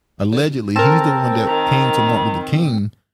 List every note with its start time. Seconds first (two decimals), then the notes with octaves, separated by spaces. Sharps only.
0.76 C4 A#4 A5
1.47 D#3 A#5